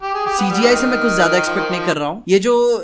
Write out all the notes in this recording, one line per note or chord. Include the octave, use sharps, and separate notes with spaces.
G4
G#4
G4
B3
G3
C3 D#3
D#3
F3
D#3
F3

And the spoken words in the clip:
सीजीआई से मैं कुछ ज़्यादा एक्सपेक्ट नहीं कर रहा हूँ। ये जो